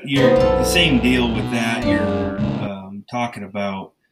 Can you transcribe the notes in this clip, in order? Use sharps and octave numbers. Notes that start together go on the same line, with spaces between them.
C3 A#3 B3 D#4 C5
F#1 B1 F4 A4
B2
F#1 F#2 D4
A2 C#3 G#3